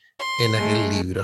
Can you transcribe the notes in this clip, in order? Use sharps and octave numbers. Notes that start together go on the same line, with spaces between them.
C6
G#3 A3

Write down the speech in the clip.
en, aquel libro.